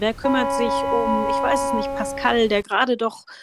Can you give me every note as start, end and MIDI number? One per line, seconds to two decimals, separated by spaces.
0.25 2.57 61
0.25 1.78 83